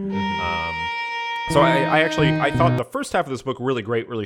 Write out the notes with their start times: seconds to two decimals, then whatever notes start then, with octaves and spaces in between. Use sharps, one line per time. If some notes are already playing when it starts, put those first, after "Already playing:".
Already playing: G3
0.12 A#4
1.50 E3 D#4
2.19 D#3
2.54 B2